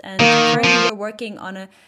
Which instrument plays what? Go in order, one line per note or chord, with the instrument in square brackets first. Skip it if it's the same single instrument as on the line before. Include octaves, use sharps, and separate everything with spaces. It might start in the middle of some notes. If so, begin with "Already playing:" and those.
[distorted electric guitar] D#3 [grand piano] A#3
[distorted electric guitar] F3